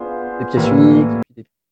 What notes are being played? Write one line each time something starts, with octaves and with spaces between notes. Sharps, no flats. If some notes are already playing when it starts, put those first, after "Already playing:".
Already playing: B3 D4 F4 G#4 C5
A2 E3 G3 A#3